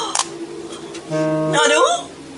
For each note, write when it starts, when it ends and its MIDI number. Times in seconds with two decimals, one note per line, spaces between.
1.11 1.53 51
1.57 1.85 70